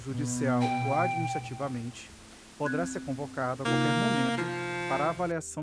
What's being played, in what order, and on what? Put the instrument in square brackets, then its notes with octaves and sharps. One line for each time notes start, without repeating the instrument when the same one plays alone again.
[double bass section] B2
[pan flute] G5
[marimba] C4 F#6 G#6
[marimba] C3 D#4 F4 [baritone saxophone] A#3
[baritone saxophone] F3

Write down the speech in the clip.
judicial ou administrativamente, poderá ser convocado a qualquer momento para a avaliação